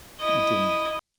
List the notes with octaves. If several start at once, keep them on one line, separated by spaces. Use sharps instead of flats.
E4 D#5